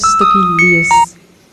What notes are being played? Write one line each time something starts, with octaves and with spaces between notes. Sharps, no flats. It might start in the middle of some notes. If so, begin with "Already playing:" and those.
E6
D#6
C#7
A#5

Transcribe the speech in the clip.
stukkie lees